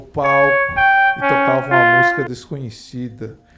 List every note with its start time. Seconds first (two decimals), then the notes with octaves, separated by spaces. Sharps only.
0.24 C#5
0.77 G5
1.22 C#4
1.71 F4